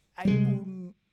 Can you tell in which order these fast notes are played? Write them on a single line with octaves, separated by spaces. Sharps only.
G3 G#3 C3